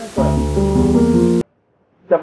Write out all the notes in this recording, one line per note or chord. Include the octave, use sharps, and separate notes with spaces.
D2
D2
G3
E2
A#3
F3